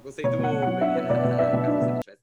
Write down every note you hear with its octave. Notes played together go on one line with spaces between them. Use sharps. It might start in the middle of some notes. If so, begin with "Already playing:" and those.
B2 C#5
B2 F#5
B2
F#3 F#5
D4 E5
B3
B2 D5
B2
B3 E5
B2
D4
B2